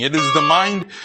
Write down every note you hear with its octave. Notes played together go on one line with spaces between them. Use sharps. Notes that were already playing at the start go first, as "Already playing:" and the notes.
C#5 D6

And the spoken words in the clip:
It is the mind